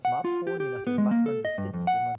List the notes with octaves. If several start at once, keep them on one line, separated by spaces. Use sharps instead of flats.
F#5
F4
G4
G4
B3
G#3
A#3
A4
D#5
G2
F2
F#5